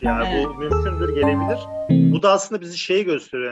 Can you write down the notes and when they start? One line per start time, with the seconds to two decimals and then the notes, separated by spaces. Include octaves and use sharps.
0.03 G1 A#3 F#5 A#5
0.44 D6
0.70 D#2 G#4 A4 E6
1.22 G2 C#4 D5 G5 A5 C6
1.48 D#5
1.89 C3 E3 A3 A#3 C4